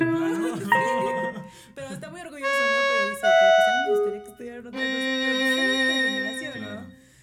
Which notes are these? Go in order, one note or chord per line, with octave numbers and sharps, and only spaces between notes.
E4
C5 A#5
C#5
E5 F#5
G#4
C4 A#6